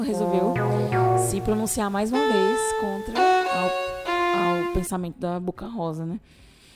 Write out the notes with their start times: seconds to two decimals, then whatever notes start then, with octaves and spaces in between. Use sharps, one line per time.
0.12 F3
0.56 B2 G#3
0.92 A#2 F#4
2.13 A4
3.15 F#4
3.48 C#5
4.06 F4